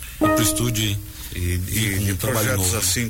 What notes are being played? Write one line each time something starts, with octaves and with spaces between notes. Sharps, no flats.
D#4 D#5